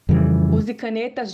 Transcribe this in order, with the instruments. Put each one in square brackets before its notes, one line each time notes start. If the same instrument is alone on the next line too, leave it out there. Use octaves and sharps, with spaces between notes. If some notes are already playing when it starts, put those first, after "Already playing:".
[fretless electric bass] F2 C#3 E3 G3